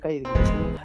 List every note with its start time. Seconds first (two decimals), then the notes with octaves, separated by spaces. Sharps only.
0.25 C4
0.35 E3 G#3 B3